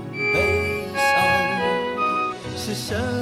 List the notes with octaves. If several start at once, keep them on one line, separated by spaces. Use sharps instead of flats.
G#4 D7
C#5 G#5
B4
D#6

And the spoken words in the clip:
悲伤？是什